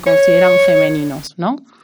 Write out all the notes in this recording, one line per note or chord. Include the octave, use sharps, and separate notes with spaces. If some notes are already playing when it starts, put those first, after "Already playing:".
C#5